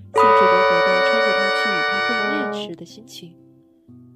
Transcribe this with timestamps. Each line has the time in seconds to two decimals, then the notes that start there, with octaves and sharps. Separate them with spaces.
0.16 A4 A#4 C#5 D5 F#5 B5 D#6
2.19 G#3